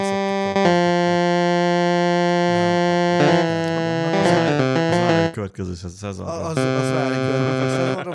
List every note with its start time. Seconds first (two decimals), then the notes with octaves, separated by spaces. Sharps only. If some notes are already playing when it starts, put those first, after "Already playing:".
Already playing: G3
0.55 G3
0.65 F3
3.20 D3
3.28 E3
4.13 G3
4.25 F3
4.36 E3
4.48 D3
4.59 C3
4.75 E3
4.92 F3
5.09 E3
6.57 C3